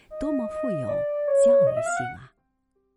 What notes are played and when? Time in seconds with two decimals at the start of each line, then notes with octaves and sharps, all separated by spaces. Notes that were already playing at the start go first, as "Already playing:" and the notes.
0.10 D#5
0.49 D#5
0.89 D5
1.28 C#5
1.67 D#5
1.76 E5
1.86 F5
1.97 F#5